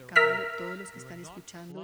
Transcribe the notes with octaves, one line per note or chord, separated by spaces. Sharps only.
A#4 E5 F6 B6